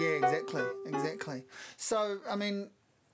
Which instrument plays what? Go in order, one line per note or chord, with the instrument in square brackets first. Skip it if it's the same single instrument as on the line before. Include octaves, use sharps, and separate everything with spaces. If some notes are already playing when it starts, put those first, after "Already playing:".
Already playing: [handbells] G4
[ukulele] F#4 B4 D#5 F#5
F#4 B4 E5
C#4 F4 G#4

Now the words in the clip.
Yeah, exactly, exactly. So, I mean,